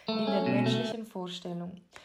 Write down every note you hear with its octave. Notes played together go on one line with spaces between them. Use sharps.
A3
C#4
B2
A3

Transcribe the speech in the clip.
in der menschlichen Vorstellung.